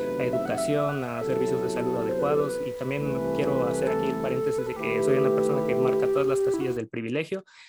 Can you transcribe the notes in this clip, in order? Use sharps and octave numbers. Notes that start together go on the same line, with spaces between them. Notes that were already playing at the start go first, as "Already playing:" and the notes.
Already playing: E2 C3 F#3 A3 D#4 B4
E5
F#5
E5
E5
F#5
E5
C3 F#3 B3 E4 A4
C5
B4
A4
B4
C2 C3 E3 A3
A4
B4
A4
D#3 A3 E4 G4 B4
E4
F#4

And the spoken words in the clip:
educación, a servicios de salud adecuados. Y también quiero hacer aquí el paréntesis de que soy una persona que marca todas las casillas del privilegio.